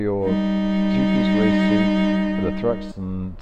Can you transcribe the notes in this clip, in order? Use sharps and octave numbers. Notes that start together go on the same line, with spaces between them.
G3 D#4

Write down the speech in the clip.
your two-piece race suit at a Thruxton